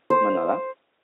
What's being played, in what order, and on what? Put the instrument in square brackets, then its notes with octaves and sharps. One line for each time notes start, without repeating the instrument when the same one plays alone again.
[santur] C5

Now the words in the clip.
menolak